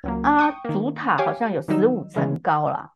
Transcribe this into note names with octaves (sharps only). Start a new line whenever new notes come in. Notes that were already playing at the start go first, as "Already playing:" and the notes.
C#2 F#3 A#3
G5 C#6 D#6
D#3 A#3
G4 C#5 F5 G#5 D6
D#3 F#3 G3 D#4 E6
C#3 E3 G#3 C#4